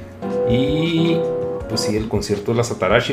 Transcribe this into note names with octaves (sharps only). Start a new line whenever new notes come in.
C3 E3 G3 B3 F4
C3 E3 G3 B3 F4
C3 E3 G3 B3 F4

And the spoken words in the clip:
Y pues sí, el concierto de la Satarashi.